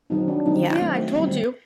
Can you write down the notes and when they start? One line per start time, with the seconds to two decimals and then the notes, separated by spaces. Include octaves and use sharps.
0.10 D#3 F#3 C4 D#4
0.28 D4
0.46 D#3 F#3 C4 D#4
0.81 F#3 A3 C4
1.17 D#3 G3 C4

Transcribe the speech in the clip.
Yeah. Yeah, I told you.